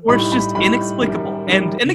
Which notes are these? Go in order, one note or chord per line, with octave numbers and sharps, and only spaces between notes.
A2 G3 D#4 B5
B5
A2 G3 D#4 B5
F#2 D#3 G3
F#2 D#3 G3